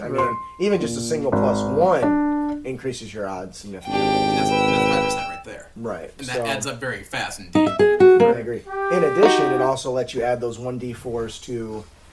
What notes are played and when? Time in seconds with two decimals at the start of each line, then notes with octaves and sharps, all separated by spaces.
0.18 C6
0.81 A#2
1.32 G#1
2.03 D4
3.87 G#1 D4 G4 G5
4.50 B4 E6
7.55 D#4
7.66 E5
7.79 G#4
8.00 F#4
8.20 A#3
8.67 G4
9.23 D#4 F#4